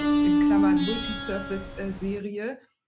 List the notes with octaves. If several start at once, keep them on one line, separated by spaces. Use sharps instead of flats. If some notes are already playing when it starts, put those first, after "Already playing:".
Already playing: D4
C#4